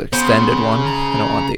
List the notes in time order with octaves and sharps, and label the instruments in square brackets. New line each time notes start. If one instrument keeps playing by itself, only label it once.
[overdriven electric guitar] C#3 [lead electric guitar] B3 [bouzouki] C5
[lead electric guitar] A#5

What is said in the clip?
extended one. I don't want the